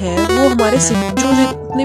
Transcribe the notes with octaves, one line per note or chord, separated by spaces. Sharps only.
E4
F#4
G#4
E3
G3
C4
C4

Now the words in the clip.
है, वो हमारे जो जितने